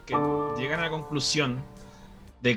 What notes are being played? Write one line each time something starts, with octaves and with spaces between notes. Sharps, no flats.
D3 A4 D6